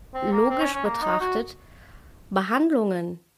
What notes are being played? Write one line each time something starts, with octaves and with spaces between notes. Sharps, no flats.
C4
A#3
C4
C#4
C#4
A#3
D#4
F#4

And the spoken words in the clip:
logisch betrachtet, Behandlungen,